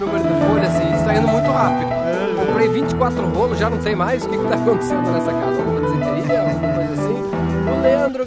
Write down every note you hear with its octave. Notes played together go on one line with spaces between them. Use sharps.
E2 E4
D3 E4
E2 D4
E2 E5
D3 E5
E2 E5
D3 G5
D3 E5
B2 E5
B2
G5
B3
E5
B3
G3 A4
G3
B2 A4
B2
E2
B3
E2
E2
E2
B3
E2
E3
G3 A4
B2
E4
B3
G4
B2
B2 D4
B2 E4
B3 E4
B3 G4
E2 A4
D3
B4
B3
E5
D5
D3
D3 E5
E2
D3 E5
D3
G3 D5
G3
E2
G3
E3 E5
B3 E5